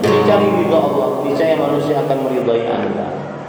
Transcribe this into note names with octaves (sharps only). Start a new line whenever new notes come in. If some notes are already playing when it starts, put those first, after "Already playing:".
G#2 C3 F#3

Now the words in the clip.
Jadi cari ridha Allah, niscaya manusia akan meridhai Anda.